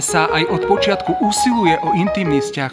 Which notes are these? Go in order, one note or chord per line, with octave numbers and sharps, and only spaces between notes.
G#4
A#4
F#4
A#4
C#5
F#5
F#5
G#5
G#5
A#5
G#5
G#5
D#5
G#4